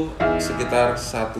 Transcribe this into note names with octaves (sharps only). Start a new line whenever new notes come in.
E2 D#4 G#4 E5 F5